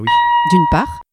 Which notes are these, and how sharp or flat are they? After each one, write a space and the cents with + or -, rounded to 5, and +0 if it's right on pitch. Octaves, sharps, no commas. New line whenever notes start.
A#5 +40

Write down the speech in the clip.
oui. d'une part.